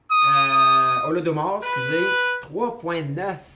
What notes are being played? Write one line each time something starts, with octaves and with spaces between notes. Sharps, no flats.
D#6
B4